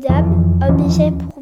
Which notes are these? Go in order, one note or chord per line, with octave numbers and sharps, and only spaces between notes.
F2 E3 F3
E2 E3 F3 C#4